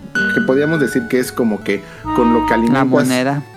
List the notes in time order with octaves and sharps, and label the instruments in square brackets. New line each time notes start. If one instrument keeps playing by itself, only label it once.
[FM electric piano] G3 A#3 D#6 [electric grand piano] F#6
[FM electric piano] A3 G#4
[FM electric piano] A#1 [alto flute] D#4 [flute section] A#5 D#6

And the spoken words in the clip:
que podríamos decir que es como que con lo que alimentas... La moneda.